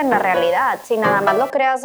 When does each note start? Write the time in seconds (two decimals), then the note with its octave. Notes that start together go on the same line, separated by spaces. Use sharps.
0.11 C#3 F#3 A#3 A#4 C5
0.34 B4 C#5
1.04 C3 D#3 F#3 C5 D5
1.27 D5 E5